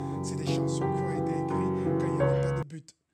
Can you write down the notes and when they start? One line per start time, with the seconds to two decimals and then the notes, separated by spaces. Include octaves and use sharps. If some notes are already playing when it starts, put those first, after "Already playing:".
Already playing: F#2 C#3 E3 G4
0.12 F#2
0.47 C#3 E3
0.81 F#2 G4
1.15 C#3 E3
1.50 F#2
1.85 C#3 E3
2.20 C#2 C#5